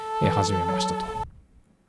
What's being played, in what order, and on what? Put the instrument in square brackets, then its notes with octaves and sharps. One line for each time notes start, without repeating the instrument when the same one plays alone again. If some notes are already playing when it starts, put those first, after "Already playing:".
Already playing: [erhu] A4
[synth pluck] E3
F#3